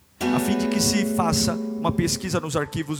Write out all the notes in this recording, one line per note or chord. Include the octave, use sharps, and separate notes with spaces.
G3 A3 B3 F#4 G#4 C#5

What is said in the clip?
A fim de que se faça uma pesquisa nos arquivos